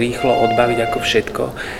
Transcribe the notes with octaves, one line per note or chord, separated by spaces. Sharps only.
F5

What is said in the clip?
rýchlo odbaviť ako všetko.